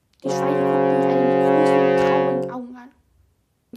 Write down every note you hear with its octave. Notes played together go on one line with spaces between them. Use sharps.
C#3 F#3 C5